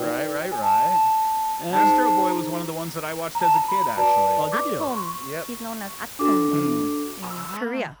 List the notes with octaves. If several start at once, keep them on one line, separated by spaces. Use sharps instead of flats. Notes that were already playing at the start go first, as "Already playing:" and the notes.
Already playing: D#4 F#4 B4 D5 G5
G5
G#5
A5
A5
D#4 G#4 C5 A5
A5
A#5
A#5
A5
A#5
B5
A#5
F#4 B4 D5 A5
D6
C#6
C6
C#6
C#6
D4 F#4 A4 D6
E6